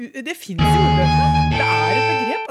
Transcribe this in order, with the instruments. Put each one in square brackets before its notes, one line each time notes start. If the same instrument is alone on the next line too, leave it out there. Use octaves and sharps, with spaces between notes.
[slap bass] D#2 D3 [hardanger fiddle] G#4
[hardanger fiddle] G#5
[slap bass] A2 [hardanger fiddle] A4 G5